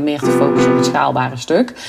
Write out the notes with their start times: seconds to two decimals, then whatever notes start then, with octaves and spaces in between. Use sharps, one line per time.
0.22 C3 F3 B3
0.55 C3 F3 B3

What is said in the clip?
meer te focussen op het schaalbare stuk.